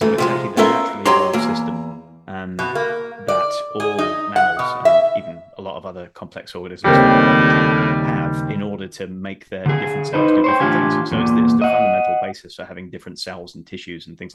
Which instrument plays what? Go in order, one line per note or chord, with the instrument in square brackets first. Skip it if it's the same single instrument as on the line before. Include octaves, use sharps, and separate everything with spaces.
[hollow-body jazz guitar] F#2 E3 A3
C3 F3 G#3
B3 C#4 F4 A4 A#4 E5
F#3 G4 C#5 D#5 A#5 C6
E2 A#3
[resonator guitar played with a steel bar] B2
A#3
D5
G#4
D#4
F#5
B2
E5
[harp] D#2 C#3 [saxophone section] A2 [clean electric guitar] G3 [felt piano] A#3 C4 G4
[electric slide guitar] D3 G#4
D#4 B4 C5
C5 C#5 G5
A2 E3 D4 F4 G4 G#5
E2 A#2
D#5 F#5